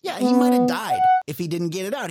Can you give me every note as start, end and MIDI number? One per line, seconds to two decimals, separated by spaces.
0.21 0.70 59
0.89 1.18 78